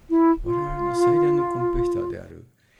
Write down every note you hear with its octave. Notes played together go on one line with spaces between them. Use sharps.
E4
F4